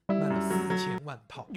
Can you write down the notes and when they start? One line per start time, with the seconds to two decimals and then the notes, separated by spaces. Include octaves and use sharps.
0.09 G3 E4
0.30 F#2
0.50 F#3
0.70 F#3